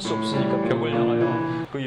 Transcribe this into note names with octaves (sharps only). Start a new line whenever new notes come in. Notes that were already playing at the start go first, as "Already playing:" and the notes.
A2
E3 G3
A#2
F3 A#3 D4
E3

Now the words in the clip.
수 없으니까 벽을 향하여 그